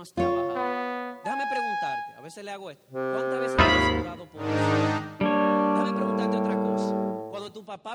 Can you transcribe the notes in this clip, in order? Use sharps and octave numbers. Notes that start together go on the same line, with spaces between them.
F4 C#5
B3
G#5
C3
D#2 G#2 D#4 F4 C#5 E5 F5 B5
G#2 D#3 D4 D#4
G3 A#3 D4 C#5
A2